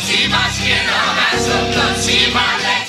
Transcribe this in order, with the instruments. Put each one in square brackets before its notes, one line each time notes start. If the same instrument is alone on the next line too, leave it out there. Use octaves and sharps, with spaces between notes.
[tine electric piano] C2 G2
C#6 D6 F6 G6 A#6
C2 G2 A#3 B3 F#4 F5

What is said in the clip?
See my skin on a mass of blood. See my legs,